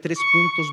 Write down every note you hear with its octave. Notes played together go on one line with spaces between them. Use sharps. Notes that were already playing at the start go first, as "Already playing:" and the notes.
C#6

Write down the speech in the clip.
tres puntos